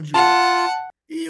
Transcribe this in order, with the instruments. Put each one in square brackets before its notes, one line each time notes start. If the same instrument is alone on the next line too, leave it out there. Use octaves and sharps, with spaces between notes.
[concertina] F4 [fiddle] F#5 [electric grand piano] A5